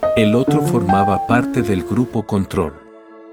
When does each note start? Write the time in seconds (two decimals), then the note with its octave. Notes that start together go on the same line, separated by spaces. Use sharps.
0.03 D#5
0.47 D3
0.65 F3
0.89 G5
1.29 C#4
1.56 F4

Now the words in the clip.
el otro formaba parte del grupo control.